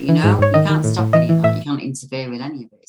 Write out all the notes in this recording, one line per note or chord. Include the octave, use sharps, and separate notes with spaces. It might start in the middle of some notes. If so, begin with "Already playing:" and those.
E3
G#2
G#2 C#5
D#3 D#5
D#3
A2
A2
E3 D#5
E3
A2 E5